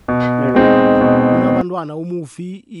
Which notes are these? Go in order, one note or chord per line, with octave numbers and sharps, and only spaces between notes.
B2
G#3 C4 D#4
B2